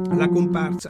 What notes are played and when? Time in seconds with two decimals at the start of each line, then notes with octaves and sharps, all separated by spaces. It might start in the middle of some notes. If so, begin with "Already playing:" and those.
Already playing: F#3
0.11 F3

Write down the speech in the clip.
La comparsa